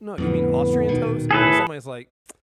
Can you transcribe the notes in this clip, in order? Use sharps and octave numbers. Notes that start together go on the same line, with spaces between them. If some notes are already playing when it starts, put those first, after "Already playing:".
F2 A2 D3 B3
D#1 B2 D#3
A2 G#4 A4 B4